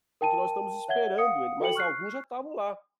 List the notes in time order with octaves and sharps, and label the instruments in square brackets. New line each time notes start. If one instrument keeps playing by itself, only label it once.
[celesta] A#4 G5 A5 D#7
C#5 E5 F#5 G#6 G7
F5 F#5 D#6 C#7
F#4 A4 G5 C#7 F#7
C#6 F6 F#6 C7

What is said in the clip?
e que nós estamos esperando ele, mas alguns já estavam lá